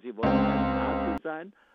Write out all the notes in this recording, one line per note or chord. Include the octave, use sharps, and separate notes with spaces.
C#2 C4